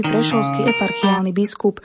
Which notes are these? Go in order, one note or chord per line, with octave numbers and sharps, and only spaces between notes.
D#3
C#3
A#4
G3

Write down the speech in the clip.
prešovský eparchiálny biskup.